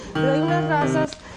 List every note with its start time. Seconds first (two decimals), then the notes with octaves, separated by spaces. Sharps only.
0.15 D#3
0.48 D#3
0.81 C3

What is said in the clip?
pero hay unas razas